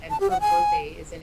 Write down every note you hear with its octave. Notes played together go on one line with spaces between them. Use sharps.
A5
G4
F#5
G#5